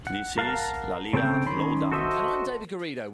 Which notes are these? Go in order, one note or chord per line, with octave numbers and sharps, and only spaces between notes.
F#5
A#4 F5 F#5 A5 A#5
C#3 C4 A4 G5 G6
D#3 C#4 B5 C6
F#4 A4 C5 D#5 E5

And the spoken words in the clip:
This is La Liga Lowdown. And I'm David Garrido.